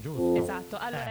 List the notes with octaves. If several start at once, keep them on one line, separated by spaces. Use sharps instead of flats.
F2